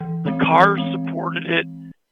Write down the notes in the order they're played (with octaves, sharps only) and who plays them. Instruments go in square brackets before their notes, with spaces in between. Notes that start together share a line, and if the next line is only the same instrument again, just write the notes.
[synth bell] E3
G#3 C4
E3
G#3 C4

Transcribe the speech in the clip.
the cars supported it,